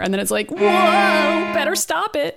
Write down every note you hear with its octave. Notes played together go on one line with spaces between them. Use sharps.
G#3 E4 F4